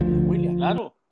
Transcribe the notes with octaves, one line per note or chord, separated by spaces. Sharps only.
D2 F3